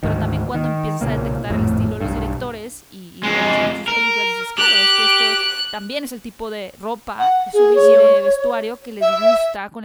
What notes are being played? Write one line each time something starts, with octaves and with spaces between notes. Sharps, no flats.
D2 G#2 D#3
D#3
B1 A#2 C#3 A#3
G#1 F2 A2
B1 G2
F2 G#3
A#4
G4 F#6
F#5
G#4
C#5
E5